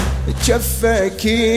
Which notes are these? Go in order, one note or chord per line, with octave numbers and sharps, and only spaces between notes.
C2
C2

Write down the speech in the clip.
تشفك